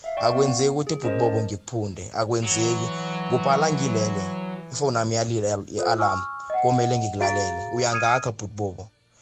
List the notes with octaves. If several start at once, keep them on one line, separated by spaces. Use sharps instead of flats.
E5 F5
D5 G5 C#6
B3 F5
G#4
C#4 A#4 C5 D#5
A5
E3 F#3
F4 A4 C5
G#5 C#6 E6 F6
D#5 F#5
F#4 G#4 F5 A#5 A6 D7
D#6 F6 G#6 C#7 D#7